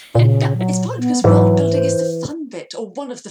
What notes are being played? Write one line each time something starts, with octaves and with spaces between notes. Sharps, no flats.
A#2 C#3
F#3
B3
G#2 E3 F#3
C5